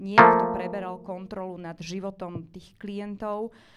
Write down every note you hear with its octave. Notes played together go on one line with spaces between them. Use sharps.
F3 A3 A#3